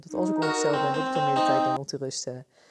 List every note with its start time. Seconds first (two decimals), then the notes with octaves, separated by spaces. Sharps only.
0.10 D#4
0.42 F#4 A#4
0.74 C4
0.94 C4
1.15 C4
1.36 C4 D#4